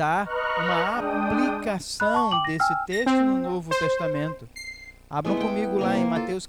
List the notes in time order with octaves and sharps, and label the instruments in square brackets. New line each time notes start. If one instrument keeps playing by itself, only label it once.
[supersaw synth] B4 D#5 A#5 C#6 F6 F#6
G#3 D4 G5 D#6
[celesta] D#5 B5 F#6
A5 C#6
G5 D6 F#7
A#6
G5 G#5 E6 F6
[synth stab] A#6
C4
C5
C7
[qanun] G#3 A3 B3 E4
F#5 G5
C3 A#3 A#5
A#3
F4 A4